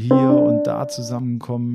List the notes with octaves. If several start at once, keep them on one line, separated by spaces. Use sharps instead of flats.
C4
D4